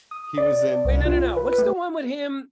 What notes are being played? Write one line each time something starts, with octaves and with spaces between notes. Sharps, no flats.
D#6
D5
D5
C2
F4
B4
A3